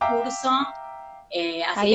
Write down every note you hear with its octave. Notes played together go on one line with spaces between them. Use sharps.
E5 F5 G5 A#5 D6